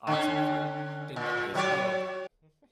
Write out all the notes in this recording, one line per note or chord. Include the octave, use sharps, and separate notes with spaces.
D3 C#4
A#2
F#3 C#5 D5